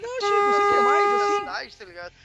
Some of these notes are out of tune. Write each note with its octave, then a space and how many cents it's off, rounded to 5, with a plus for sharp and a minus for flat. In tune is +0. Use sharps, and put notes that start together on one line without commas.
G#4 -35